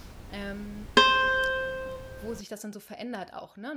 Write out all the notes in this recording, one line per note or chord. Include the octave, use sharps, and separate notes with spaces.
C5